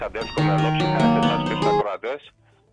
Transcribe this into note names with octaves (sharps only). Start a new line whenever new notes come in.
A#5
D#3
A#4
F#3
A#3
B3
C5
G#4